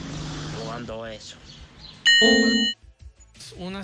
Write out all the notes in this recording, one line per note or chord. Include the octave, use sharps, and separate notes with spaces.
A#6 F#7
A3 A#3 C4